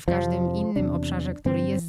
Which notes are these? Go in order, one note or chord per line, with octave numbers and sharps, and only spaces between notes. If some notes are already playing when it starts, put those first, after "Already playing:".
F2 C3 F3
E2 C3 D4
G2 D3 C4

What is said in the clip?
w każdym innym obszarze, który jest